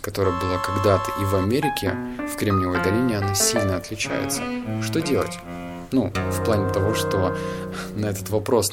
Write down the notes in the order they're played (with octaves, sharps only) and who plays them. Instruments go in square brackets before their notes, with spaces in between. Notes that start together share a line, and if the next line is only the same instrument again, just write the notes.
[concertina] C#5 A5 C6 E6
[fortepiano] G#5
B2
D4
D#6
F3
G4
A3
D5
[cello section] C#3
B3
A2
F3
F2
[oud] F#2 [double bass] D#3 [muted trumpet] C5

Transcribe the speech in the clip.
которая была когда-то и в Америке, в Кремниевой долине, она сильно отличается. Что делать? Ну, в плане того, что на этот вопрос